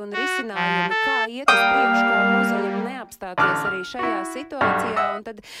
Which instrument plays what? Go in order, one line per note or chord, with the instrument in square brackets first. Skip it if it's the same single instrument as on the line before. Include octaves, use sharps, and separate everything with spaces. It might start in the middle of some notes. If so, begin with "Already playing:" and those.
[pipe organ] F#4
F3
A4
[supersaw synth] G3 A#3 [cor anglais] F5 [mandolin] G5 D#6
[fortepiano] A1 D3 A5 D6 F6 F#6
F6
E4 F#4
B1 G2 G3 F#4 F6
D#5 E5 F#5 E6